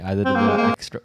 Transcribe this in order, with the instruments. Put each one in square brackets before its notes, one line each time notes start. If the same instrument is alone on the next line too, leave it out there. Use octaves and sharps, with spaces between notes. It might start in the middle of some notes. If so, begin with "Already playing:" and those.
[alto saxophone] C4
A#3
G#3
A#3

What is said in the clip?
added a little extra